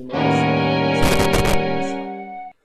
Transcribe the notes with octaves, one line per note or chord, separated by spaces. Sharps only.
D#2 A2 G3 C#4 A#4 B4 F#5 G#5